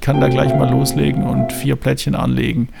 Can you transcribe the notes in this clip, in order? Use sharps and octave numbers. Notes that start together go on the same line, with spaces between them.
B2 A3 C4 G5
E5
F5
F5
E5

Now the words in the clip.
kann da gleich mal loslegen und vier Plättchen anlegen.